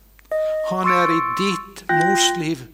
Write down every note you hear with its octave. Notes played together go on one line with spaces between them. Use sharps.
D#5
C6 C#6 E6 A6 C#7 D7
F4 G5 F#6 G6 A#6